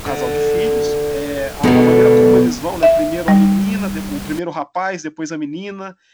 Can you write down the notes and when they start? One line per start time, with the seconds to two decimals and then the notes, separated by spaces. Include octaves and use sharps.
0.06 D3
1.63 B2 D3 G#3 B3 D#4
2.83 E5
3.28 G3